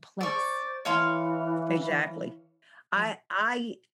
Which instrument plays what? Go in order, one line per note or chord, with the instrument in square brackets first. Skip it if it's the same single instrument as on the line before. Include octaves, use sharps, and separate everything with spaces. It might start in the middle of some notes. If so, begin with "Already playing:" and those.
[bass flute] C5 [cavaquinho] D5 C#6
[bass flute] E3 [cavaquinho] C#5 F5 C6